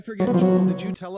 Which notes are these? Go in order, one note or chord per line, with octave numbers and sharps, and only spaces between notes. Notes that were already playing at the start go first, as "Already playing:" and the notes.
F#3
B3
F3
F#3